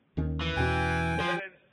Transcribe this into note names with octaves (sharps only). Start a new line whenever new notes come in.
D#2 D#3 C#4
E3
E2 B2 C#4 G5 G#5
F3